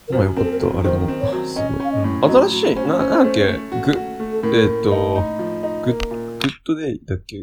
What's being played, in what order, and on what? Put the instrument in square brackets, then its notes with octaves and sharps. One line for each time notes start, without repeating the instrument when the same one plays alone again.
[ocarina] A#4
[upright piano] F#2 [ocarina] C5
[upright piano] C4 [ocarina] A#4
[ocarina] A4
A#4
[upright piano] F#3 [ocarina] A4
[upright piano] D#3 [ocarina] C5
[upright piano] C4
[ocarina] C#5
[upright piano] F#3
[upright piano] C#4 [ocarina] D#5
[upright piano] C#4 [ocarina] F5
[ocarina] D#5
[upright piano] A2
[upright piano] F#3 [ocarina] D#5
[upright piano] F#3
[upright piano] C#4 [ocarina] C5
[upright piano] C#4 [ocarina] C5
[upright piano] A3
A3
F#4
F#4
A3
[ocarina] A4
[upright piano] A2 [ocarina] A#4
[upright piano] A2
D#4
D#4
F3
D#4
A#3
A#2